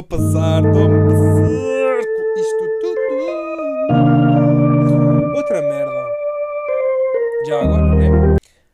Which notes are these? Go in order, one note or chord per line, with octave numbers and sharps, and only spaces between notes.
G2 D#3 A3 D#4
A4
C5
D#5
D#5
C3 D#3 A#3 D4 F5
D5
C5
A#4
D5
D#2 D#3 G3 C4 D#5
A#4
F4
G4